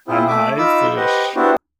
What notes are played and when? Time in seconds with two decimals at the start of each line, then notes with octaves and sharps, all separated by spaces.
0.08 C4 E4 F4 G#4 C5
0.28 A3 E5 D6
0.58 D#4 F4 B5 D6 E6
0.96 G4 B4 C5 D#5 F#5
1.36 B3 D4 E4 F#4 G4 C5